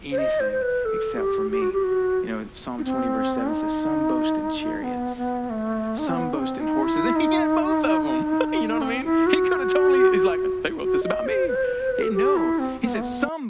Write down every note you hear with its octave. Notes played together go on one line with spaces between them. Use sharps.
C5
D#5
C5
C5
B4
A4
G4
G4
F#4
G4
F#4
D#4
C4
D#4
B3
B3
A3
D#4
C4
B3
D#4
C4
D#4
E4
D#4
C4
E4
F#4
F#4
D#5
C5
B4
C5
B4
C5
B4
A4
G4
E4
C4
C4
B3
A3
B3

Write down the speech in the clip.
anything except for me. You know, Psalm 20, verse 7 says, Some boast in chariots, some boast in horses, and he had both of them. you know what I mean? He could have totally, he's like, they wrote this about me. no, he said, Some